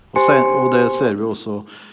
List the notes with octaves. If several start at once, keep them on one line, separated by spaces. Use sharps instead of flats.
G4 C5 G#5 C6 C#7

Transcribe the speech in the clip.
Og det ser vi også